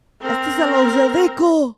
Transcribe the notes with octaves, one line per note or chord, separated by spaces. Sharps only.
C4 A#4